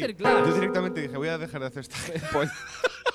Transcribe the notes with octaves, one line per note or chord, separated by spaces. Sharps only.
B3 C4 G#4 A#4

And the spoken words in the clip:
Masterclass. Yo directamente dije, voy a dejar de hacer esta gilipollas.